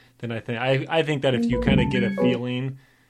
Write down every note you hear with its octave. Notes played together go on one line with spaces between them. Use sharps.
A#3
A1 B4
A1 D2 D3 G3 A3 B3
C#3 A5
G3 G#6 C#7
F#3 B3 G#4 B4 C#5